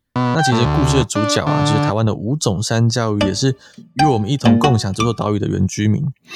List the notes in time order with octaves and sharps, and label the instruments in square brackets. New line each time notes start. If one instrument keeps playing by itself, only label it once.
[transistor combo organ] B2
G5
A2
D2
D4
D3
[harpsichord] D4
G5
A#2
F#4
D6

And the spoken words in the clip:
那其实故事的主角啊，就是台湾的五种山椒鱼，也是。与我们一同共享这座岛屿的原居民，